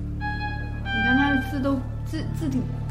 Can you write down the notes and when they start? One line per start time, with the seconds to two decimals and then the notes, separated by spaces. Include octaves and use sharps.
0.21 G#5
0.86 G5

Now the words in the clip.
你看他的字都字字挺